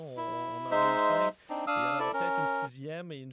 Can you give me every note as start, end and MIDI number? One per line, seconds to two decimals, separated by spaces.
0.17 0.70 64
0.71 1.29 56
0.71 1.29 63
0.71 1.29 72
0.71 1.29 76
1.50 1.65 60
1.50 1.65 62
1.50 1.65 63
1.67 1.99 62
1.67 1.99 77
1.67 1.99 87
1.67 1.99 88
1.99 2.12 64
1.99 2.12 69
1.99 2.12 74
2.13 2.65 61
2.13 2.65 70